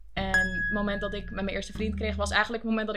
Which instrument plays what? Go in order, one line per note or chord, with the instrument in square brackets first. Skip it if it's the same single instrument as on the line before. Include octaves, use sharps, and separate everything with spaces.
[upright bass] D#1 F3
[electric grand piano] G#6
[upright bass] D#2 G3